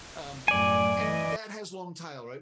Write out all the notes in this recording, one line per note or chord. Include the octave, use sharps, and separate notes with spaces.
F#2 A2 D5 G#5
E3 D#5